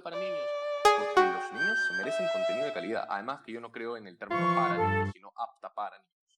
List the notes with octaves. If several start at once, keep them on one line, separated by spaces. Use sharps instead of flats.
D5
G#4
F#4 G5
G6
E5
E3 F3 F4 C#6
G2 A4